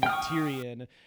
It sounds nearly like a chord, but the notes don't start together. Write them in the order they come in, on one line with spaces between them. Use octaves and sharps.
G5 F6 D#6 C#6